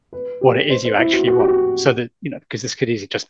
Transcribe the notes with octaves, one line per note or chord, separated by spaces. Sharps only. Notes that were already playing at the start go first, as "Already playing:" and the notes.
B4
G4
C5
C5
E4
F#4
F#4
G4
F#4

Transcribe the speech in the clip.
what it is you actually want so that you know because this could easily just